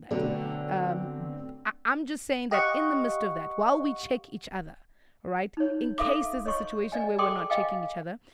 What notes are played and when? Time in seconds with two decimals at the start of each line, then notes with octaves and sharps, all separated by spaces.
0.11 B2 D3 F#3 A3 C4 D4
2.51 G4 D#5 F5 F#5 C#6
5.57 D#4 C#5
5.98 A4 E5 F5 C6 D6
6.46 C#5 D#5 C6 C#6
6.92 D5 D#5 G#5
7.18 G#4 A4 G5 C6 D6 D#6
7.50 D#5 F5 G5 G#5 D6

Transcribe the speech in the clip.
that. Um, I, I'm just saying that in the midst of that, while we check each other, right? In case there's a situation where we're not checking each other,